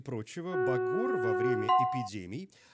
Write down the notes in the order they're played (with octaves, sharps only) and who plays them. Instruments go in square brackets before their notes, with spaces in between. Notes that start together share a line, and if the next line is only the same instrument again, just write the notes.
[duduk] F#4
[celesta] F#5 C6